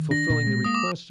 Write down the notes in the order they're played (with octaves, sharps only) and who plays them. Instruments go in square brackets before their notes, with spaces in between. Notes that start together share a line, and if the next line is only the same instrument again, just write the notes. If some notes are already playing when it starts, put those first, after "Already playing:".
Already playing: [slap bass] D#3
[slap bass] D4 [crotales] A#6
[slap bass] A#2
G#3
[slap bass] A#3 [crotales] D#6
[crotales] D6